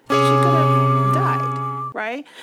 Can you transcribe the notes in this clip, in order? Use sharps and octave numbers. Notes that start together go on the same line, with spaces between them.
C3 C#4 G#4 C#5 D6